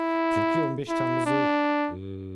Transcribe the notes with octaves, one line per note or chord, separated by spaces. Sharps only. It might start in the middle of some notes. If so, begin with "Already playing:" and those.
Already playing: E4
E4
D4